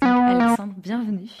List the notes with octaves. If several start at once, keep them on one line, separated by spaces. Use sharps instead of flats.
C#4
B3
A#3